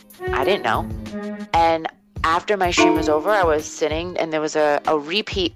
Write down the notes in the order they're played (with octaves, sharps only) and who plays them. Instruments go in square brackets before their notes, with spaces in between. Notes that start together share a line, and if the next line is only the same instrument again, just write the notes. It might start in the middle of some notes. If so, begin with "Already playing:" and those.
[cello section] F#4
A2
G#3
[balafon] D#4 F4 A4 E5 F5 A#5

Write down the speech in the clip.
I didn't know. And after my stream was over, I was sitting and there was a, a repeat.